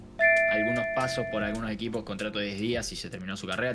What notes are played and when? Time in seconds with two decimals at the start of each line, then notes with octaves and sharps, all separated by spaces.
0.19 E5 A6 C7 D7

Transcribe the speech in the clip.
algunos pasos por algunos equipos, contrato de 10 días y se terminó su carrera.